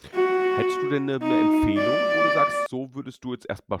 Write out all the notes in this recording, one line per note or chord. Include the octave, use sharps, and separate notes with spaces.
F#4
D#4
D5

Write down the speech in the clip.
Hättest du denn 'ne 'ne Empfehlung, wo du sagst, so würdest du jetzt erst mal